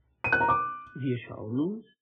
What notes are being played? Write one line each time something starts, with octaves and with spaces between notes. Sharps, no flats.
D#7
F#6
A#5
D6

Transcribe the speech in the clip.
Wir schauen uns